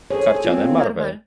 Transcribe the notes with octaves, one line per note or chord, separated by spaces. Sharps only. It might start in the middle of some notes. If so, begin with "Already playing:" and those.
G#4 A4 C5 C#5
B3 C4 F4